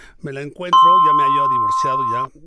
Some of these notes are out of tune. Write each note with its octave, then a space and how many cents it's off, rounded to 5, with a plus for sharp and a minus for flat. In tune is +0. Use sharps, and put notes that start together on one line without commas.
C6 +0 E6 -10